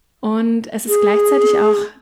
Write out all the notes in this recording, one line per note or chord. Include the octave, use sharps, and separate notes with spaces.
G#4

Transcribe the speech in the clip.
Und es ist gleichzeitig auch